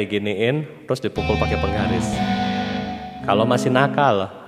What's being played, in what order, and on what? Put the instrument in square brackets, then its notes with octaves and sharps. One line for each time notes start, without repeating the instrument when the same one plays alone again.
[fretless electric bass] D#2 C#3 [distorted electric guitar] C4 [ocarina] F#5
[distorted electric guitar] C2 [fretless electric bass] A2 G#3 A#3
[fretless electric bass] D2 G3 [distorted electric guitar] D3 B3 [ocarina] F#5
[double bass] C3 G#3